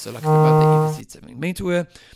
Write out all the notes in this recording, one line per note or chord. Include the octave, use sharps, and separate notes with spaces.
D#3